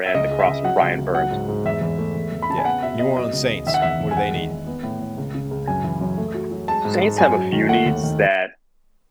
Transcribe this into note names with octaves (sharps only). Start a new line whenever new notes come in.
E5
C#2 D#5
G#3
E5
C#2
F#3 F#5
C#2
C#2
F#3 F#5
G#2
G#2
E2 E5
E2
A3
E2
E2
B5
C#3 A5
G#5
B3 F#5
B2 E5
B2 D#5
F#3 D#5
C#2
C#2
D#3 E5
F#5
E2 E5
E2
G#5
G#3 F#5
D#3
D#3
B3
A2
A2
C#2
C#3
C#2
F#2 G#5
E3
F#2
A3
F#3
F#3
G#3 A5
G#2
G#2
F#2 G#5
F#3
D#3
A3 F#5
D#2
D#3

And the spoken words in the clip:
end across from Brian Burns. Yeah. New Orleans Saints, what do they need? Saints have a few needs that